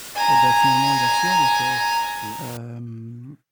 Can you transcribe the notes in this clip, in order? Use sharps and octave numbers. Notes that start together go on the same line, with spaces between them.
G#5 A#5